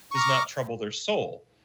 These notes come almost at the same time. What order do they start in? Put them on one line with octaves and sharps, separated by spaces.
C#6 A#5 F6 D6